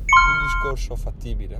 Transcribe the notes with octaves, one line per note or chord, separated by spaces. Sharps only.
C6 F6 C#7